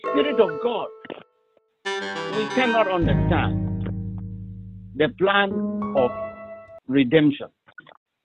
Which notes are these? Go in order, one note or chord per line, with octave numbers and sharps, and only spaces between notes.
G4 A4 B4 E5
G3
G2
E3
C#3
G3
D#4
G#1 F#2 D#3
G#3
C#6
E5